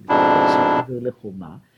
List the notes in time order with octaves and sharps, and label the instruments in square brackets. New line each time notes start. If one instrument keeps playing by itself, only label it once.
[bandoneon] F2 G#2 B2 D4 E4